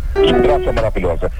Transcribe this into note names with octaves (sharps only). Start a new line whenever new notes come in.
G4
E4
B3
F#4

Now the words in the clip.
Que praça maravilhosa.